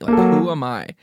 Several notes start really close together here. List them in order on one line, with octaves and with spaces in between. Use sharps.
A#3 A4 F#3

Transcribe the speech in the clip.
Like, who am I?